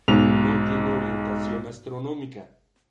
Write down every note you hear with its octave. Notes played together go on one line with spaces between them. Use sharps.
B1 G#2 F7